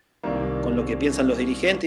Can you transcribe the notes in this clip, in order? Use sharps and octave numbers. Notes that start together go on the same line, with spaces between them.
C2 C3 D#3 G3 A#3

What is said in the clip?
lo que piensan los dirigentes.